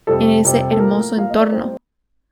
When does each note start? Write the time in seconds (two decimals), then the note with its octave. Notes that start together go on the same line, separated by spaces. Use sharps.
0.07 F2 C3 G3 C4 A4
0.45 F2 C3 G3 C4
0.72 A4
0.80 A2 F3 A#3 A#4
1.16 A2 F3 A#3 F5
1.30 D#5
1.41 D5
1.52 A2 G3 C4 C5